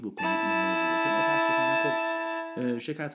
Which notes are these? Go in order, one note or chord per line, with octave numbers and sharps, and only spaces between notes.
E4 A5